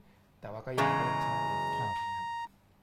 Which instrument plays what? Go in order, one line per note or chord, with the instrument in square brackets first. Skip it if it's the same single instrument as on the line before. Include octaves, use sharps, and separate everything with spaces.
[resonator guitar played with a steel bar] E2 C#3 G#3 [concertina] A#5